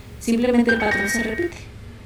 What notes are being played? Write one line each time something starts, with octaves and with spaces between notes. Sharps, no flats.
G6
C#7
A#6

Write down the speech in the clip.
simplemente el patrón se repite.